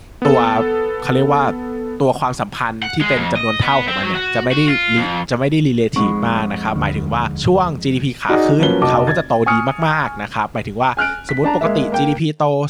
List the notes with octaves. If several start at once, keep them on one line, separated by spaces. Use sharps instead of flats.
B3 A4
F#5
G#3
F2
D#5
B3
C4
F#3
F#4
F#4
F4
F2
F2 G#2 G#3 B5 C#6
D#2 D3
D#4 F#4 G#4 D5 D#5
F3 F#3 A#3 C#4 B4 G7
F1 F#4 D#5 A5 D6
G#6 A6
G#5 C#6 D#6 F6 C#7
G#5 F6 F#6 D7
B6
D4 A5 A#5
G#3 A#3 E5
A#3 G5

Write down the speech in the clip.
ตัวเขาเรียกว่าตัวความสัมพันธ์ที่เป็นจำนวนเท่าของมันเนี่ยจะไม่ได้ จะไม่ได้ relative มากนะครับ หมายถึงว่าช่วง GDP ขาขึ้น เขาก็จะโตดีมากๆนะครับ หมายถึงว่า สมมติปกติ GDP โต